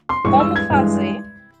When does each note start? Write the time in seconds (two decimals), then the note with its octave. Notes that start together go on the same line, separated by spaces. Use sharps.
0.09 C6
0.25 G2 E3 G#3 C#6
0.40 E6
0.56 G#6
0.70 G2 E3 G#3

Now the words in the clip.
como fazer,